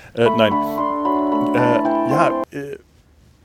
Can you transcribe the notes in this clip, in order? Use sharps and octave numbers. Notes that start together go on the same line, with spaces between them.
A3 B5
D3 B5
D3 C6
F#3 B5
A3 B5
E3 A5
E3 G5
C4 C6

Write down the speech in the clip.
Äh, nein. Äh, ja, äh,